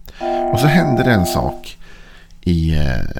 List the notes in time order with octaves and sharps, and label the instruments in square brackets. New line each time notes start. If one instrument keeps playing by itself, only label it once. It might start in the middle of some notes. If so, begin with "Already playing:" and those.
[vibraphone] B3 F4 D#5 E5 F#5 G5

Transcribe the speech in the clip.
Och så hände det en sak i eh,